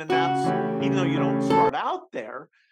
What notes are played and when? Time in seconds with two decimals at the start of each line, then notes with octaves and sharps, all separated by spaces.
0.09 C#3 F#4
0.44 E3 A3 C#4 G4
0.80 C#3
1.15 E3 A3 C#4 G4
1.50 E3 A4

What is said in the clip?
And that's, even though you don't start out there,